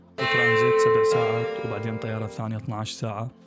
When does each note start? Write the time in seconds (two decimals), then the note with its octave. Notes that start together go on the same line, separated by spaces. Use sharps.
0.18 A3 C4
1.11 G3 A#3